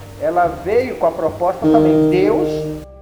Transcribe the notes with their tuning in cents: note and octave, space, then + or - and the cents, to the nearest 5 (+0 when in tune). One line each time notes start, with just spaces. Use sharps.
D#3 +0
D#3 -20